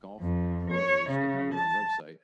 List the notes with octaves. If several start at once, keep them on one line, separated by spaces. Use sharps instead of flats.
F2
C#5
C#3
A5